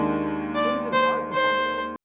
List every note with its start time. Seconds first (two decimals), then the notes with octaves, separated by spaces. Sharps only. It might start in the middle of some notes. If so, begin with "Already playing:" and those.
Already playing: D#2 D#3 G#3 D4
0.55 D5
0.93 C5
1.33 C5